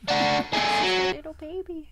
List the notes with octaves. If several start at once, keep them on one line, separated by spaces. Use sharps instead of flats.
D4 F#4
A3 G#4
F#3